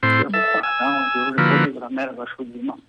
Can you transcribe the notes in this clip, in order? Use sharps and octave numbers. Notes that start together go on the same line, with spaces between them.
A2 C4 E4 C5
A4 E5
G#5 E6
D3 F3 A#3 E4 F#4 B4